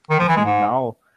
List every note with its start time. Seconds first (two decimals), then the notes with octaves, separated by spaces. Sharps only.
0.11 D#3
0.19 F3
0.28 E3
0.37 G#3
0.46 G#2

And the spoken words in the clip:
no final.